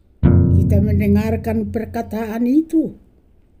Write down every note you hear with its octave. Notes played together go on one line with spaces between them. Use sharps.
F#1 F2 A#2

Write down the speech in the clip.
kita mendengarkan perkataan itu,